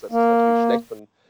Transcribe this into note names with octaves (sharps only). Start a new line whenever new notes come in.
A#3